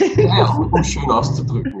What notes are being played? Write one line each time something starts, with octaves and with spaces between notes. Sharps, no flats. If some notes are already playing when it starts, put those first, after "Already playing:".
G2 A#2 D3 F#3
C2 G2
A1 B2 D3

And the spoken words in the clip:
Ja, um, um schön auszudrücken.